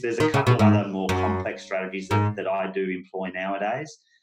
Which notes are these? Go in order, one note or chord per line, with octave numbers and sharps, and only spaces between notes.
D#3
C#3
B2
G#2
F#2
G#2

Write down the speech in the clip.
There's a couple of other more complex strategies that, that I do employ nowadays.